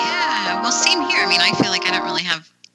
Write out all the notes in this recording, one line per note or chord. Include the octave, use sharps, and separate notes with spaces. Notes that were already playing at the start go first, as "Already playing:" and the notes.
Already playing: A#3 D#4 F4 G4 A#4 D#5
F5 A#5
A#5
D#5 G5
A#3 F4 D#5 G5
F5 A#5
D#5 G5
F4
G3 A#3 F4 G4
G3 A#3 D#4 F4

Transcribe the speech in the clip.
Yeah, well, same here. I mean, I feel like I don't really have